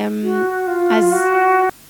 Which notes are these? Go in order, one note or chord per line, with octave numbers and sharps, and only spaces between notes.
F#4
F4
F#4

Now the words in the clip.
אז